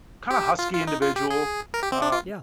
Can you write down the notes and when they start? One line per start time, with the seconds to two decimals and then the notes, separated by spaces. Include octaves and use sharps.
0.31 G4
0.59 F4
0.74 F4
0.87 D#4
1.02 F4
1.16 G4
1.30 G#4
1.74 A#4
1.83 G4
1.92 C4
2.02 D4
2.12 F4